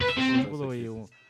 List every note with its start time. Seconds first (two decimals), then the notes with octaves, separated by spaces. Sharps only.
0.01 B4
0.09 E5
0.17 C4